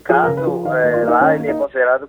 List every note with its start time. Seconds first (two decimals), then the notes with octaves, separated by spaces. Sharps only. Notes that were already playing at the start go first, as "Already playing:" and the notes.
0.09 F3 G#4
0.24 A#4
0.28 C#3
0.37 B4
0.47 F3
0.65 D#3 F5
0.80 D#5
0.84 A#3
0.94 F4
1.03 A#3
1.08 D#4
1.21 D#3 C#4
1.40 A#3
1.49 D#4